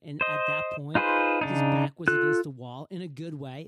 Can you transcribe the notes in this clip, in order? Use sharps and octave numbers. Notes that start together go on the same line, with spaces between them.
C5 D#5
D#4 F4 G#4 B4 C5
C#3 D4 D#4
F4 A4 F#6